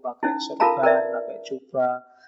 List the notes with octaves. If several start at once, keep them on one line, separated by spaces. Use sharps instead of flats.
C#4 D#4 E4
F4 A4 A#4 F5 A5 A#5
A#4 B4 D5 E5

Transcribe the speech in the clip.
pakai serban, pakai jubah,